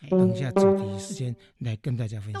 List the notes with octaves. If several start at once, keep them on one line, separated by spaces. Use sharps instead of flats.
F#3
G3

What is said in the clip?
等一下主题时间来跟大家分享。